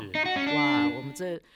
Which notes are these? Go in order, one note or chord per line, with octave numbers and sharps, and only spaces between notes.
D#4
F#4
C#4
D4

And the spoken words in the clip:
是哇，我们这